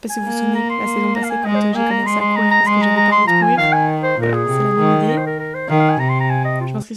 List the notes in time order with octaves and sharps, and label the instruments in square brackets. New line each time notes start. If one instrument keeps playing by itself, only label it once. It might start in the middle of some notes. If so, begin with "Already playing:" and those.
[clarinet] G#5
[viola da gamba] A#3
[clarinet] A#5
C6
[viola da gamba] A#3
[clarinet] A#5
F5
G#5
[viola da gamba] G#3 [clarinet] D#5
[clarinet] C5
D#5
[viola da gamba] A#3 [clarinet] G#5
[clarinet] A#5
[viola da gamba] G#3 [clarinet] C6
[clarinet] C6
A#5
A#5
[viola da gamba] G#3 [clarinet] C6
[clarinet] A#5
A#5
C6
[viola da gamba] F3 [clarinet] A#5
[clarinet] G#5
[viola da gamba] D#3 [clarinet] F5
[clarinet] G#5
C5
[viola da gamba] A#2 [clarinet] A#4
[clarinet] G#4
[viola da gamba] C3
D#3
[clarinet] A#4
C5
A#4
A#4
C5
[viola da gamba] D#3 [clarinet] F5
[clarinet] F5
G#5
[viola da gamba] C3 [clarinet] A#5
[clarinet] C6
A#5
G#5
D#5
F4